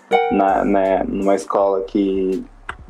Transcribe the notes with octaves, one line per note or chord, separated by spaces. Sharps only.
A#4 F#5 G5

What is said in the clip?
na, né, numa escola que,